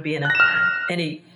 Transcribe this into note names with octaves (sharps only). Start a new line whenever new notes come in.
F6 F#6 A#6 E7